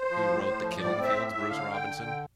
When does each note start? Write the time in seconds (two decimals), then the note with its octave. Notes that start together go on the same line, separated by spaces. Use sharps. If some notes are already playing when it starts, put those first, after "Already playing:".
Already playing: C5
0.10 F3
0.27 A2
0.45 A2
0.62 F3
0.79 A2 D5
0.97 C4
1.03 E5
1.15 A2
1.27 E5
1.32 A2
1.50 D3 F5
1.68 D3
1.73 G5
1.84 D3
1.97 G5
2.02 D3